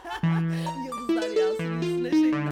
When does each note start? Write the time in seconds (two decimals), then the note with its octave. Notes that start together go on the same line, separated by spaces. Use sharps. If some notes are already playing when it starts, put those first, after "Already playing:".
0.23 E3
0.66 A#5
0.92 D6
1.09 E4
1.22 B4
1.36 A4
1.59 E3
1.82 F4
2.12 D#4
2.32 D3